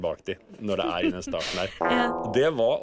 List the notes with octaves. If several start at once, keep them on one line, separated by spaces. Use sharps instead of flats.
E2 F3